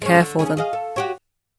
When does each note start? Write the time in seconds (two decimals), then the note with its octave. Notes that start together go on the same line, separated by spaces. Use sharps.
0.02 G#3 C#4
0.15 D3
0.39 D#2 C#4 G#4
0.57 G#4 D#5 F5
0.73 A4
0.96 F#4 G4 C#5